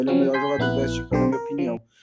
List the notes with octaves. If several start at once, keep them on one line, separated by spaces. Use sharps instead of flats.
F3 F#3 C4 C#4
G#5 C6 G6 B6
A#1 B3 E4 B4 F#6
B1 D3 G4 C5
A#4
F3